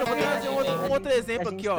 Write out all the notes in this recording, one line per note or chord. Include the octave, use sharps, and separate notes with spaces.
A#3
G3
E3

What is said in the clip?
eu vou que trazer um outro, um outro exemplo a aqui, gente ó.